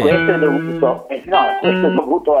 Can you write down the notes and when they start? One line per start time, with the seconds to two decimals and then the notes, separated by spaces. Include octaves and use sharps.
0.11 E3
1.34 G4
1.64 F#3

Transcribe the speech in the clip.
questo è dovuto, eh, no, questo è dovuto